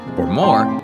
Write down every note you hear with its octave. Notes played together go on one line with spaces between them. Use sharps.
C4
A2 G5 C6